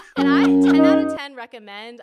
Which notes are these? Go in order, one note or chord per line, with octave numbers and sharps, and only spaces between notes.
F#2
D#4